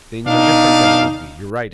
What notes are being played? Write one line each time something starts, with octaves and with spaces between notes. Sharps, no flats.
B2 D4 D#4 F5